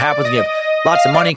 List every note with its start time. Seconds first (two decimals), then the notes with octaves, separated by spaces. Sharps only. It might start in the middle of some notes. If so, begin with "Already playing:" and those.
Already playing: D5
0.25 D#5
0.95 F5
1.14 D5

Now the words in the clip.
happens when you have lots of money,